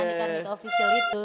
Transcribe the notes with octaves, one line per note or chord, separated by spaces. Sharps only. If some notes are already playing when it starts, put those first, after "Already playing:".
F5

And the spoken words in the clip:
Anik Arnika official itu.